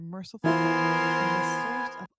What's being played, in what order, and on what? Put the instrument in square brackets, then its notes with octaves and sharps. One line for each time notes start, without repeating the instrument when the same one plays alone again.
[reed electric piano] E3 E4 F4 [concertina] B3 G#5 [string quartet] A#4 C5 C6